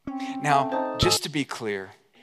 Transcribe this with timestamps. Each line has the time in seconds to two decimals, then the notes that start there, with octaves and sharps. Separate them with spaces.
0.07 C4 C#4
0.50 A3
0.72 D#4 C5 A5
1.02 G#2 A4 D#5 G#5 D#6 E6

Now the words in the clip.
Now, just to be clear,